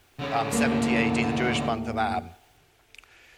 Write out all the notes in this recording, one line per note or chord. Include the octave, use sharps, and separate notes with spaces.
D3 C#4
D#2 A2 A#3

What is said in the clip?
um, 70 AD, the Jewish month of Ab,